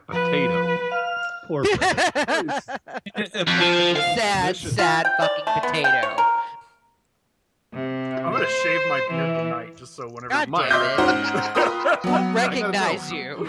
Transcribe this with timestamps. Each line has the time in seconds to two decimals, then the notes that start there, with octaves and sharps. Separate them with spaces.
0.13 F3 B4
0.91 F5 F6
3.47 F2
3.60 F3
3.96 F5
4.79 F4
5.05 G5
5.22 D5
5.47 A3
5.63 B3
5.84 G5
6.03 C#5
6.18 A#4
7.73 C3
8.34 C5
9.10 E3
10.71 D#5 E5 C6 D6 F6 G6
10.98 G#2 C#4 D#4 C5 F#5 F6
11.55 F4 A#4 B4 G5 C6 D#6
12.04 F#3 B3